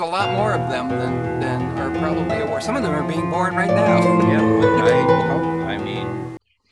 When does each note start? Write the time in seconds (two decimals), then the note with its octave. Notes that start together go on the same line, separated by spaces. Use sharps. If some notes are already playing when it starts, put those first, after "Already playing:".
0.19 B2 F5
0.37 E2
0.55 E2
0.72 E2
0.90 B2
1.07 E2
1.24 B2
1.42 E2
1.60 E2
1.77 E2
1.94 F3
2.12 E2
2.29 E2 E5
2.47 E2
2.64 E2
2.82 F3
2.99 F3
3.17 F3
3.33 F3
3.51 F3
3.69 A2 D5
3.86 F3
4.04 A2 C5
4.21 A2
4.38 E2 A4
4.57 E3
4.62 B4
4.74 E3
4.85 B4
4.91 C3
5.08 E3 B4
5.26 E2
5.43 E2
5.61 C3
5.79 B2
5.96 E2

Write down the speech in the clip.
a lot more of them than than are probably aware. Some of them are being born right now. yeah. One, I hope. I mean,